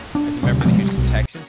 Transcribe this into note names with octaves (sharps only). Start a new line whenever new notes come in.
D4
D2 C3 G3 C#4
B2 F3 G#3 C4
G3
B1